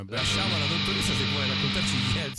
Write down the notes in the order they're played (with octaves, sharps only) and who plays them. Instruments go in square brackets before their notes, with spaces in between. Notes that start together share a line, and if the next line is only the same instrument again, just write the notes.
[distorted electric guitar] D2 G2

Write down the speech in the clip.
è bello. Lasciamo alla dottoressa se vuole raccontarci chi è il